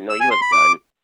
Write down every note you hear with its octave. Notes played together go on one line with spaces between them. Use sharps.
E6
G#5
C6
B5
D6